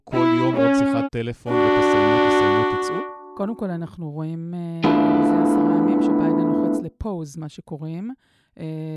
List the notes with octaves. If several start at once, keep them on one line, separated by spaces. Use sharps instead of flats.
E4
C#4
D4 F#4
A3 B3 D4 E4 F4